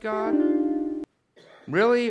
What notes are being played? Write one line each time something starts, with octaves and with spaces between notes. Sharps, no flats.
G4
F4
D#4
D4
F4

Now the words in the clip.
God? Really?